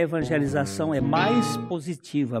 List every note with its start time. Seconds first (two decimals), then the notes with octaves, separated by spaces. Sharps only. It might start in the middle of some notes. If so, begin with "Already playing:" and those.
0.22 B2
0.48 G2
0.99 A#2 E3 A#3
1.17 D3 G#4